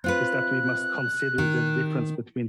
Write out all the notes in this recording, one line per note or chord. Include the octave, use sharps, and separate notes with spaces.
C4 F4 B4 F#6
D#3